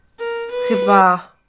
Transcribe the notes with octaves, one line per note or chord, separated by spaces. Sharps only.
A#4
B4